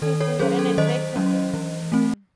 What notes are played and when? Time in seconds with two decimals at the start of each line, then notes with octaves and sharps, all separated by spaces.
0.02 D#3 A4
0.20 A4 C#5
0.39 F#3 C#4 G#4 C5
0.59 A4
0.78 D#3 C5 D#5
1.16 F#3 C#4
1.54 E3
1.92 A3 C4